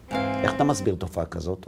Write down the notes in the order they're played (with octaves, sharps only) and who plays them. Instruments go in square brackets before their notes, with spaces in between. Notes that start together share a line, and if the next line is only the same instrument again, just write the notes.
[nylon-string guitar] G#2 E3 F5 [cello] C4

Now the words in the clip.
איך אתה מסביר תופעה כזאת?